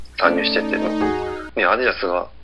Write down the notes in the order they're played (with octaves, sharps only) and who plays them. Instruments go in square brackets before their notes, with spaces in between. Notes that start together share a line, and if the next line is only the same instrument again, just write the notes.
[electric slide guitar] A3 A4 D5 [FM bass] C#4 [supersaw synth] D#4
[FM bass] F2 [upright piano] F#4 G#4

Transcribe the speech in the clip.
参入してっても、ね、アディダスが、